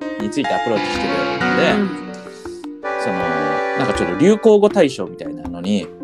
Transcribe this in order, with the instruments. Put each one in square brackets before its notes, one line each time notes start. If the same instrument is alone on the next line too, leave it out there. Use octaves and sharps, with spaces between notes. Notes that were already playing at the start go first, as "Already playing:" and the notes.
[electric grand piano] D#4
F5 G#5 A#6
[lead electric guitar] F4 B4
[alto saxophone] C#4
[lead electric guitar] F#3 [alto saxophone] B3 [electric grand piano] F6 F#6 A#6
[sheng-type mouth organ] C#4 G4 B4 D5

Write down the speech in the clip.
についてアプローチしてるので、うん。そのなんかちょっと流行語大賞みたいなのに